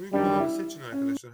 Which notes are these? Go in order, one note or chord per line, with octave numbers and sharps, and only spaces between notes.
F#2 D#3 G3 D4
E4
C#4